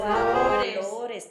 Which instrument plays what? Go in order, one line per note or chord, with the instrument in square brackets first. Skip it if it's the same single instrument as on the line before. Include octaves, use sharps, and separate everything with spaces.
[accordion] G#4
A#2 G4 A#4
A#4
C3 G#4 C5